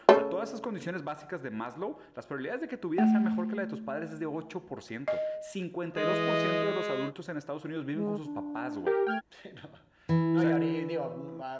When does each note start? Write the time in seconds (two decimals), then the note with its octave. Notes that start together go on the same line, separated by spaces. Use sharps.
0.09 C#3 A3 A4
2.98 A3
5.08 D#5
5.97 E3 G#3 D#5
7.94 G#3
8.24 D4
8.87 G4 A#4
9.07 A3 G5 F6 G#6
10.09 E3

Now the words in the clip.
O sea, todas esas condiciones básicas de Maslow, las probabilidades de que tu vida sea mejor que la de tus padres es de 8%. 52% de los adultos en Estados Unidos viven con sus papás, güey. no, y digo,